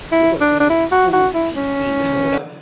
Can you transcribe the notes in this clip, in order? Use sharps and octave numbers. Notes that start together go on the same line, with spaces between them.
E4
D4
D4
E4
F#4
F#4
E4
C#4